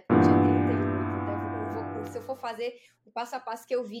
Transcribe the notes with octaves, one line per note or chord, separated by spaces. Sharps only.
G2 A#2 E3 B3 D4